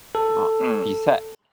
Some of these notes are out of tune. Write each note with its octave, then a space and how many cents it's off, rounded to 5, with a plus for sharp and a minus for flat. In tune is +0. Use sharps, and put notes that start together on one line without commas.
A4 +10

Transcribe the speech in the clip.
啊，嗯，比赛，